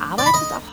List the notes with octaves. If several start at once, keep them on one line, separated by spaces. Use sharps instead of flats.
D5
B5
D#5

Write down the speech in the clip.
arbeitet auch